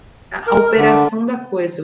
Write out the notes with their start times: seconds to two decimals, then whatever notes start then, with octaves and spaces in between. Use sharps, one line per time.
0.47 A#4
0.77 D3